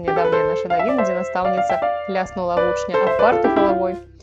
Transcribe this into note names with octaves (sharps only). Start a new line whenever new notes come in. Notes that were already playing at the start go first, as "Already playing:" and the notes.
G4
A4
B4
A4 C5
F5
E5
D5
C5 E5
D5 F5
D5 F5
E5 G5
D5 F5
B4 D5
A4 C5
C5 E5
B4 D5
F4 A4
E4 G4
E4 G4
F4